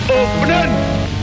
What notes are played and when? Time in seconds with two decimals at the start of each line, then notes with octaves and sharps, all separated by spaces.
0.14 G#3
0.35 E3
0.54 E4
0.74 C#4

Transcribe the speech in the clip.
Openen!